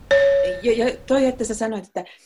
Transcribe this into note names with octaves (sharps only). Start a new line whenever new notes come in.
C#5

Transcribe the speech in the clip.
ja, ja toi, että sä sanoit, että,